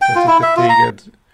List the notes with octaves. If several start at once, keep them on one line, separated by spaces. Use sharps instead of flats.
G5
F4
E4
E5
F4
A#5